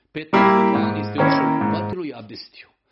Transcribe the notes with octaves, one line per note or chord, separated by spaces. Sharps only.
G3 A#3 E4 G4
G#2
D#3 A#3 C#4 E4
G#2